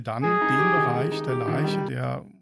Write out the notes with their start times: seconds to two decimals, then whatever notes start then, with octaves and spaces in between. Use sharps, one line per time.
0.23 G#3 G#4
0.42 D#4
0.58 G4
0.76 D#3
0.94 G#3
1.12 D#4
1.29 G4
1.47 D#3
1.64 G3